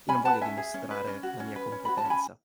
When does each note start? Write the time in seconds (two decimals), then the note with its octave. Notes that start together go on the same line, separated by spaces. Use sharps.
0.09 C#4 G#5 B5
0.25 B4 F#5 A5
0.41 C#4 E5 G#5
0.58 G#4
0.74 C#4
0.91 B4
1.07 C#4
1.23 F#4
1.40 C#4
1.56 B4
1.72 C#4
1.85 F#4 B5
1.97 A5
2.05 C#4
2.10 G#5 B5